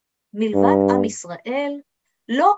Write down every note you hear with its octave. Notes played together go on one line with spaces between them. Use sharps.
G2